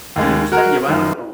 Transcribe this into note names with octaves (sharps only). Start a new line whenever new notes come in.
D#2 D#3 G#3
F#4 A#4
F#2 D#3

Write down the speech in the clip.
que le gusta llevar